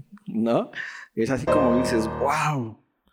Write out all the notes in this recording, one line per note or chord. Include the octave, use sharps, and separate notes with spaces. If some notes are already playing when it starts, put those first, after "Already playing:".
D#1 C5 D5 D#5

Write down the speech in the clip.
¿no? Es así como dices, wow.